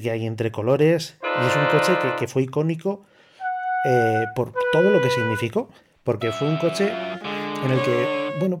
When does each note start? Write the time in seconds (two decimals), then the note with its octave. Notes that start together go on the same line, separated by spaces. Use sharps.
1.23 D#4 F4 A4 B4 C5 D5
3.42 F#5
4.57 B4
6.22 F#2 E5
6.77 F4
7.25 D3 G#3
7.76 C#5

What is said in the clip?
que hay entre colores y es un coche que, fue icónico eh, por todo lo que significó, porque fue un coche en el que, bueno,